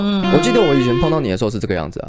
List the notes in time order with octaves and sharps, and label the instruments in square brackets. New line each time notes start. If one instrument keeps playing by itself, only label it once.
[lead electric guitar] F4